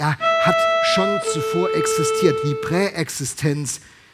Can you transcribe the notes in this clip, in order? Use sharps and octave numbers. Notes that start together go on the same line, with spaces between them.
E5
A4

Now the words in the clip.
Er hat schon zuvor existiert, wie Präexistenz